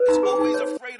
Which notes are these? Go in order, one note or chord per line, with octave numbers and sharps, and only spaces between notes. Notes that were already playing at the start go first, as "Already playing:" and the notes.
Already playing: B4
D#4 A#5
G#4
D#4
C#5